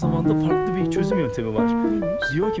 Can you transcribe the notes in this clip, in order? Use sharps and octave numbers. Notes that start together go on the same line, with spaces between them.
D2
D#3
F#4
E3
G3
B4
A#3
E4
D5
G6
A4